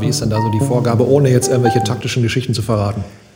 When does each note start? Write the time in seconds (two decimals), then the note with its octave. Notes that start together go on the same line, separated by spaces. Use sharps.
0.05 D3
0.22 C#2
0.36 A#5
0.61 C#3
0.90 G#2
1.42 G4
1.65 G5
1.83 G#2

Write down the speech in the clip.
Wie ist denn da so die Vorgabe, ohne jetzt irgendwelche taktischen Geschichten zu verraten?